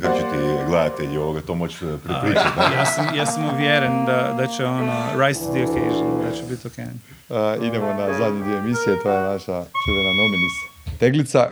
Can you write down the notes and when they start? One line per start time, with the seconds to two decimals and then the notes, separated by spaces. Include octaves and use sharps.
0.04 F#3 G3 A#3 C5 D5 F#5
2.69 E5
3.16 A#3
4.79 A3
5.31 D2 E3
7.56 A#2
7.80 A3
8.07 C#3
8.39 G4
8.73 A#4
9.06 F#4
9.75 C#6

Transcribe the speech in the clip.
kako će ti gledatelji ovoga to moći e, prepričati. da? Ja sam, ja sam uvjeren da, da će ono rise to the occasion, da će biti ok. Uh, idemo na zadnji dio emisije, to je naša čuvena nominis teglica,